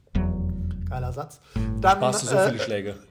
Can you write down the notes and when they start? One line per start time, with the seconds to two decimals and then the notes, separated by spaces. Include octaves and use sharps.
0.15 F1 E2 F#3
1.56 G1 A2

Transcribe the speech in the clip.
geiler Satz, dann, Sparst du so äh, viele Schläge.